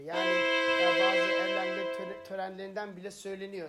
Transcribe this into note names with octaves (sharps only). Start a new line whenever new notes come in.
E4 C5